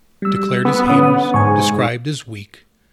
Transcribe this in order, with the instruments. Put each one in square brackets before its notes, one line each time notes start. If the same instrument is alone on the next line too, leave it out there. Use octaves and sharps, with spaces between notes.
[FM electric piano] G3 E6
[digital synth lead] B3
[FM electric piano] D3 C#4 D#6
[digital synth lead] G#2 [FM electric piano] G#5 C#6